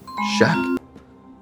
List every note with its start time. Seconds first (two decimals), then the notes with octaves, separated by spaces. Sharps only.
0.07 C6
0.17 G#3 B5
0.30 B5
0.41 A#5
0.54 C4 F4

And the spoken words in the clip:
Shaq.